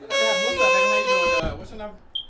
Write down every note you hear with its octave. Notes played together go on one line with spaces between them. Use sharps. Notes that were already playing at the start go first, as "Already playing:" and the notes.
C#5
C5
C5